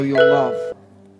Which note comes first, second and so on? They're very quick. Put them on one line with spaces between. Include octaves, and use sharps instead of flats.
E5 B4 A4